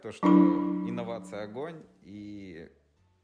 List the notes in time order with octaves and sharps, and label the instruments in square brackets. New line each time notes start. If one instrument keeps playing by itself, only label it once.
[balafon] F#3 D4 E4 B5